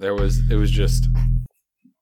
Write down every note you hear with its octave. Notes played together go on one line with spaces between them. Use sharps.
E1